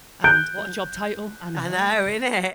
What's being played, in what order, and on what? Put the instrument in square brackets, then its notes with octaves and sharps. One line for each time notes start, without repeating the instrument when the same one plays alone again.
[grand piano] F#6 G6 D7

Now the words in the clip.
And What a job title! I know. I know, innit?